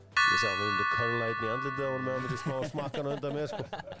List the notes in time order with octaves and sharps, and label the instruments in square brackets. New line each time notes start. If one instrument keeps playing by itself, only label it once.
[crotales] C#6 D6 F#6 A6 B6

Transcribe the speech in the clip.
Ég sagði að ég myndi curla einn í andlitið á hann með að myndi smá að smakka hann undan með sko.